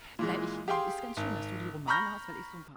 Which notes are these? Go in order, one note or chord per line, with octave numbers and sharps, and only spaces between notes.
A#2 E3 G#3
G4 G#4 F5 G5 C6
G#1
A#5 B5 C#6 F6 G6 A#6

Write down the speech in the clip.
Na, ich ist ganz schön, dass du die Romane hast, weil ich so ein paar